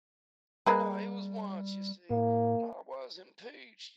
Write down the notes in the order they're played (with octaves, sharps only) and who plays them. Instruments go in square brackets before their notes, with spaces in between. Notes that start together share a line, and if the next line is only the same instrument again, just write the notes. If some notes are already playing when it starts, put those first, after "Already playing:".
[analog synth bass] G3 [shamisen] G#3 A#3 B4
[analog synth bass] A2 [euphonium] A#3